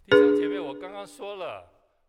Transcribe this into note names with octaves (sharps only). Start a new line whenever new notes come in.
D4 G#4 B4